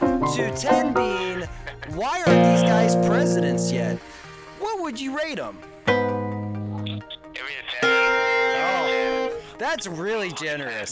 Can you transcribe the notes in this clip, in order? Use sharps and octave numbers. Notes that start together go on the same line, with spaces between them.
C4 C#4 F4
B2 D3 B5 C6
C3
B3 D#4 C5 F5 F#5 A5
F#4 B4 F#5 A#5 D#6 F6
A#2 F3
G#2 B3 B4 C5
C4 A#4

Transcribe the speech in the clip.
to 10 being why aren't these guys presidents yet? What would you rate them? Give me a 10. Give Oh. me a 10. That's really generous.